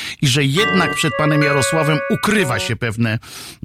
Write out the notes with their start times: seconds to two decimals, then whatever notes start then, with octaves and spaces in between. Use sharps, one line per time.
0.57 F#2 D3 D6 G6 B6 F7
1.12 C#5
1.42 F#6 C#7 D#7
2.36 F#3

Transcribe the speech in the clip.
i że jednak przed panem Jarosławem ukrywa się pewne